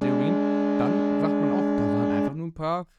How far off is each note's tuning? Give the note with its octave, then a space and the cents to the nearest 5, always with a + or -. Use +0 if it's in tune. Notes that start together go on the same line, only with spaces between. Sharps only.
G#3 +0 D4 -30